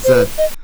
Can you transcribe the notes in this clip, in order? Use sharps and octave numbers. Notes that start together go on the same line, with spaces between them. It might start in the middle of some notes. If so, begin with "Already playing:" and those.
C5
B4
D#5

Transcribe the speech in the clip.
زد.